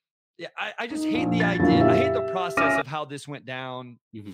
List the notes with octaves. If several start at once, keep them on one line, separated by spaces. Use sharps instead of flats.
D#4
A#1
A6
F#2 A#2 D3 F#3 A#3 E4
G4 E5
C#4 E5 D6 F6 A#6 D#7